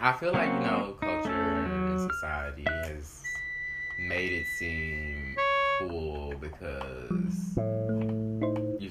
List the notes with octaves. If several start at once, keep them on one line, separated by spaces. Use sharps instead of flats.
F#3 A#3 C4 C#4 F#4
D#4
A3 C#4 A4
F#3
F6
E5 F#6
B6
C#5
F3 G3
A2
A3
D#4 E4 C5